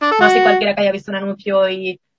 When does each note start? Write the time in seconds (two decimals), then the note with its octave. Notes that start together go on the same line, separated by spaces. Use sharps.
0.02 D4
0.12 A4
0.21 F#4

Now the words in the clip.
No así cualquiera que haya visto un anuncio y,